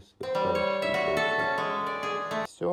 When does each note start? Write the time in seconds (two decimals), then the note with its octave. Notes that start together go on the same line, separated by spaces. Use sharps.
0.23 C4
0.35 G3
0.55 C#5
0.82 E5
0.94 F#4
1.17 A4
1.39 C#4
1.58 G#3
1.87 D5
2.03 G#4
2.31 A3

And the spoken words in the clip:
сверкающими дрожжами. Все